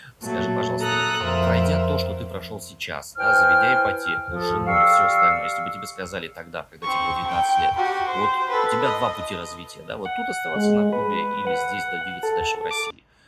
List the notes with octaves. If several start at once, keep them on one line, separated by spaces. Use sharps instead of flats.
A#2 F#3 A3
A4 A#5 D#6 F#6
F2 A#4 C5 E5
E3 C5 G5 G#5 F6
F3 A4
G4 D5 F5 C#6 E6
C4 C#6
G5
F#4 G4
C5
A4 B4
D#5
F#5
G#3
B4
F#5
A4
D6